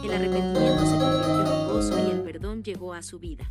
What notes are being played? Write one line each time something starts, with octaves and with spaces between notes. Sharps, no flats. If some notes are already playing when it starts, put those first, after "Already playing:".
Already playing: C#4
F#3
F#3
D#3 C5
C#5
D#3 D#5
D#5
C4 C#5
C#5
D#3 D#5
E5
C#4 D#5
G#2
F#3 D#5